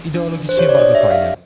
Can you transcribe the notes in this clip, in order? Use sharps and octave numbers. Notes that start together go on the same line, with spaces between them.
D4
D4
C5
G4 C#5
D5
D4 D#5
E5
G4
F5